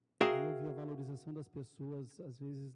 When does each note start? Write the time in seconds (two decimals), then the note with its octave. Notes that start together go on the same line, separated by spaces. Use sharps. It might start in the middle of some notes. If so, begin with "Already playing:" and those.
0.21 F#4 G#4 A#4 E5 F5 G5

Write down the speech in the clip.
aí eu vi a valorização das pessoas, às vezes